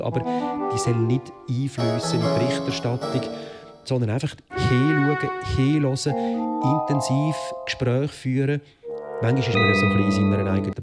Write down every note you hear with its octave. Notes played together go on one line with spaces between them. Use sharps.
E3
B3
D4
G4
F4
D#4 E4 G#4 C#5 F#5
E2 A4 B4 G#5
C#3 F#3 C#4 E4 C6 D6
F#4
D3 G3 A#3 E4
F#4
A#3 A#4 C5 F5 G5 G#5
D#4 A5
D#5 F#5 G5 A5 B5 D#6
C5 E5 F5 G#5 C6
D2 A#4
G2 D#6 B6
A2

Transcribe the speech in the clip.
aber die soll nicht einflüssen in die Berichterstattung, sondern einfach hinschauen, hinhören, intensiv Gespräche führen. Manchmal ist man ja so ein bisschen in seiner eigenen